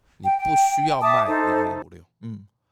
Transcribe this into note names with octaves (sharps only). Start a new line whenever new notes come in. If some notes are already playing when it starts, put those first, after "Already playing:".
G5
G5
E5 A5 D6 D#6
D#4 A4 C5